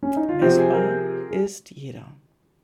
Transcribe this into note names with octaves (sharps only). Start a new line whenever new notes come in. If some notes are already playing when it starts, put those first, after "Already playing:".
C#4
D#4
F4
C3 F3 C4 F#4
G#4
A#4
G#4